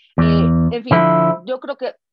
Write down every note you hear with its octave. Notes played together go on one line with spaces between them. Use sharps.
E2
D3 F3 E4